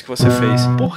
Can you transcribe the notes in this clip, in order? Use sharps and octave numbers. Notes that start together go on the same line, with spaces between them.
B2